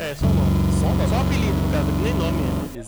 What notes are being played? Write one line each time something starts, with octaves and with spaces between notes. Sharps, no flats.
C#2 F#2